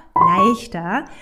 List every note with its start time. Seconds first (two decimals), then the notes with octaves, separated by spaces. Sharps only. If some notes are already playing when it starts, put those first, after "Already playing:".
0.16 B5
0.21 C6
0.38 C#6